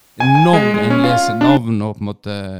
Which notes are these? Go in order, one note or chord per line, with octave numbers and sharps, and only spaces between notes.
G#5
G#5
G#3
G#3
C#4
F4
D4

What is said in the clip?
når en leser navn og på en måte